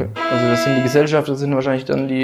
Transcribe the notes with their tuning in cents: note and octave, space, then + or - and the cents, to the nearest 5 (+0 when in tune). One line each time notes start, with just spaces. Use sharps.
E4 +0 F5 +0